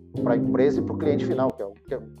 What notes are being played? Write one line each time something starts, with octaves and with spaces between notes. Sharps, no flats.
C#2 C3 D#3 G#3 C4
C3 D#3 G3
G2 G3 A#3 F4
A#2 F3 G#3 C4 G4
C3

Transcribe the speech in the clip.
a empresa e para o cliente final, que é o que